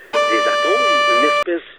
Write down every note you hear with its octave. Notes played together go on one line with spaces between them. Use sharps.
D5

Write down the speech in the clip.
des atomes, une espèce